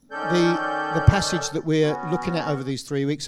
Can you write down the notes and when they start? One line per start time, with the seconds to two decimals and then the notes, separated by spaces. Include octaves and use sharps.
0.11 D#3 C#4 A4 D5 G6
1.80 B3 C#4 F#4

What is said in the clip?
the the passage that we're looking at over these three weeks.